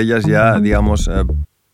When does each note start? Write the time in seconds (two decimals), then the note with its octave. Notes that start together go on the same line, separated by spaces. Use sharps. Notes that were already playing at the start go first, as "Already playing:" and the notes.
0.24 D#3
0.42 A#2
0.56 G#3
0.72 A#1
0.86 D#2
0.99 D1
1.16 B1
1.29 D2